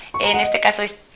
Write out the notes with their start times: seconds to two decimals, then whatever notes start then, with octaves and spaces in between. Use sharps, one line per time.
0.14 C#6
0.24 A#5
0.34 F#5
0.43 D#5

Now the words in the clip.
en este caso es